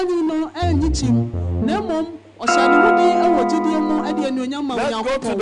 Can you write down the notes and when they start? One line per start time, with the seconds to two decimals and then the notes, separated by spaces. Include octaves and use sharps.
0.62 F2
0.83 C2
1.03 A#2
1.33 F2
1.62 A3
2.48 G#3 B3 F4 F5 E6